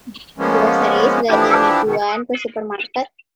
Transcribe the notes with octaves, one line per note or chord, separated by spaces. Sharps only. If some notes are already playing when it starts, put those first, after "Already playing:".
F3 G#3 A#3 B3 C#4
E3 F3 D4 E4 G4
B2 D#3